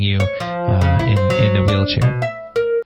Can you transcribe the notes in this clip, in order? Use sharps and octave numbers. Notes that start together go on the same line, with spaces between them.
C#5
F3
C#3
E4
C4
F#3
D4
B2
E5
A#4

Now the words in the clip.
you uh, in in the wheelchair.